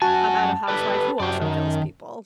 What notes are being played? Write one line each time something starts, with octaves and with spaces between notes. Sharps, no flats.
F#2 F#4 G#5 A5
G4 A4 B4 D5
F#2 G4 C5 D5
D#3